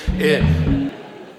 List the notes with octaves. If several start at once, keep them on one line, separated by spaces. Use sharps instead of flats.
F#3
E2 D#3
E3 C#4